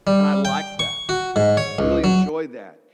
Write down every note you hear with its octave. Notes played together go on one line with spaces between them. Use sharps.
G3
G5
C#6
F#4
G#2
C#5
C#2
F#3